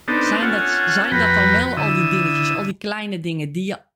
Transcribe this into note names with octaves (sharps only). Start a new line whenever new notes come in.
B3 C4 D4 D#4 A4
C#4 F4 A4 F#5 G#5
F2 F#4 B4 G5 A#5 B5
D3 E4 D#6 E6